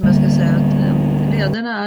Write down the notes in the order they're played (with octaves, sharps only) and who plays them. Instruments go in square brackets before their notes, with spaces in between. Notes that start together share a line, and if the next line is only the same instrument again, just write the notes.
[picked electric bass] D1 D3 G3 A#3